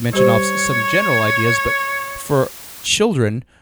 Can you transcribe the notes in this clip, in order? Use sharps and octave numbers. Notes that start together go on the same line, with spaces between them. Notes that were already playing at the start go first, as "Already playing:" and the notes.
G3 G4 C5 C#5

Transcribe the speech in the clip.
mentioned off some general ideas, but for children,